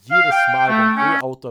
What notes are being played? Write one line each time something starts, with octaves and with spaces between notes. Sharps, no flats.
F5
G5
A3
C#4